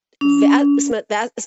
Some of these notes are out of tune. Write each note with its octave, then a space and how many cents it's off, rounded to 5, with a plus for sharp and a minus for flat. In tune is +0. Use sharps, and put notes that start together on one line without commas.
C#4 +45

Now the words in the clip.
ואז, זאת אומרת, ואז